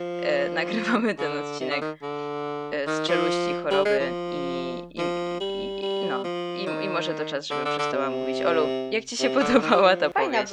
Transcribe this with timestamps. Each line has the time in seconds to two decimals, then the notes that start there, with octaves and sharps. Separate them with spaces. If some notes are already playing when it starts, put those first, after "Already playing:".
Already playing: F3
1.18 D3
1.60 C3
1.70 D3
1.81 D#3
2.02 D3
2.87 D#3
3.08 F3
3.71 G3
3.85 G#3
4.00 F3
4.98 F3
5.40 G3
5.82 G3
6.24 F3
6.66 D#3
7.50 D3
7.65 D3
7.79 D3
7.93 C3
9.20 C3
9.40 D3
9.62 D#3
9.73 G3
9.83 F3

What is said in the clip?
E, nagrywamy ten odcinek e, z czeluści choroby i, i, i no. I, I może to czas, żebym przestała mówić. Olu, jak ci się podobała ta Fajna powieść?